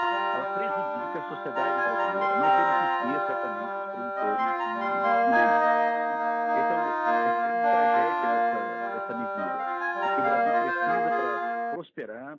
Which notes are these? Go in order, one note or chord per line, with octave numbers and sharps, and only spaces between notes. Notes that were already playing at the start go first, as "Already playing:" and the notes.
Already playing: F4 A#5
G3
G3
D4
F4
G3
F4 A#5
G#5
G3
A#5
G3
C6
C4 A#5
F4
G3
F4
G3
G3
C4 D#5
C6
F4
A#5
G3
C6
A#3 C6
D#4 G#5
A#3 D#5
D#4
A#3
D#4
F4
A#3
A#3
D4
F4
A#3
F4
G3
G3
C4 D#5
F5
F4
G#5
G3
A#5
A#3 F5
D#5
F4
C5
A#3
G#4
F4 G#4
A#3